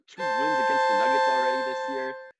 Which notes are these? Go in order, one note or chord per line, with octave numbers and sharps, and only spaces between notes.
C5 A5